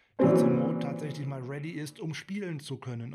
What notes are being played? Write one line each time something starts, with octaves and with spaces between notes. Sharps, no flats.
A#2 E3 F#3 G3 C4 C#4